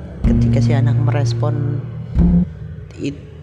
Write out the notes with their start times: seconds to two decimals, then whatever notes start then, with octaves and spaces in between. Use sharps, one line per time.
0.24 A#2
2.15 E3 F3